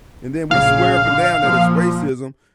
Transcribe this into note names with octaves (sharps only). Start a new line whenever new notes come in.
A#1 C#3 F5
D3
A#2 F3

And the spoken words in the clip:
and then we swear up and down that it's racism,